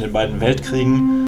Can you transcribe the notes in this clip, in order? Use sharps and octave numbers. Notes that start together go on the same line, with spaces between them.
C#2
C4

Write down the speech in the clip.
den beiden Weltkriegen.